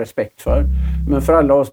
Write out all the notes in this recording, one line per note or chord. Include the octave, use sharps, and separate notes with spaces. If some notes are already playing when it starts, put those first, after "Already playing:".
C2 E3